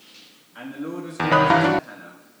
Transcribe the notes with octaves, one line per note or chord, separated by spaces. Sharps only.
E2 D#3
C2 D#3 C#5 B5 D#6 F#6
G2 E3 E4 F5 A#5
D4 F#4